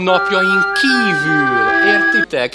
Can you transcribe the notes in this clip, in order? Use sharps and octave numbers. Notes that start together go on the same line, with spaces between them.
G4 F6
F6
G4
G#6
G4 G6
G4
E4 G#6
E4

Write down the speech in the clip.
napjain kívül. Értitek?